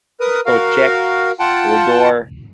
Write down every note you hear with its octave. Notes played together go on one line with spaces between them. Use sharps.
A#4 B4 D#6
F#4 A#4 F5
F4 F#5 G5 A5